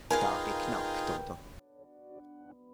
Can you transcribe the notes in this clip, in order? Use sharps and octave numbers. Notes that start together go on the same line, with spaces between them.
D#4 F4 G#4 A#4 B4 F5 G5 G#5